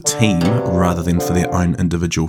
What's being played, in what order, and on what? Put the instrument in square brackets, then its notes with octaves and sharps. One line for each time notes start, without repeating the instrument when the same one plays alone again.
[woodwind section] D3
[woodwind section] G2 D4 [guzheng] C3 F#3
[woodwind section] D3 F3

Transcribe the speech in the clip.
team rather than for their own individual